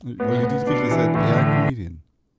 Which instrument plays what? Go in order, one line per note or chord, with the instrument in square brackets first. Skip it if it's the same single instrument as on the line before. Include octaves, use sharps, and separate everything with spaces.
[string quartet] A2 [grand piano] B3
[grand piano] B3
[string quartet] B2 [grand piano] D4
[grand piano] E3
[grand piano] A2 [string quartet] D3
[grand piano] A2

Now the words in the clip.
Olli Dietrich ist halt eher Comedian.